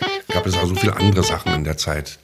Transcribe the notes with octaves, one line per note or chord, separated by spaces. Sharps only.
F#4
G4
A4
A4
G4
A4
A4
F#4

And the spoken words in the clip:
gab es also viele andere Sachen in der Zeit,